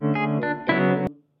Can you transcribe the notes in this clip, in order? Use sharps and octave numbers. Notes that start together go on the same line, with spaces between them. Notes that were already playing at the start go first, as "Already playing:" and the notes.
Already playing: D3 A3 C#4
G#4
D4
C#3 F#3 B3 E4